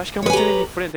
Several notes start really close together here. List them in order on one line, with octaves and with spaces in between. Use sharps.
C#5 B4 G#5 G4 A#5